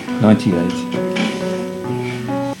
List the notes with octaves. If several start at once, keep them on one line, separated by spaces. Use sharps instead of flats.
B3
B3
F#3
F#3
B2
C#4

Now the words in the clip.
98.